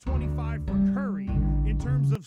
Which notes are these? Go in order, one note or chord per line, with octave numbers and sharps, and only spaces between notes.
D2
G3
A1 D3
C#3